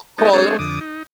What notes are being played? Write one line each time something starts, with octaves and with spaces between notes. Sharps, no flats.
B3 D#4 G4 C#5 D#5 A5
G#3 C4 D4 G#4 A4 C#5
F2 D3 D6 D#6
D#4